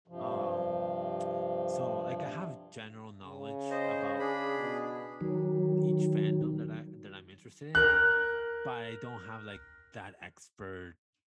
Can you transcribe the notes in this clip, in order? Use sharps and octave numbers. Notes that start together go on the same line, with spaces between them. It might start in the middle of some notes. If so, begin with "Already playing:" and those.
G2 C3 F3
C#3
C5 D#5
D4 G#4 B5
B2
D#3 F#3
A#4 F#6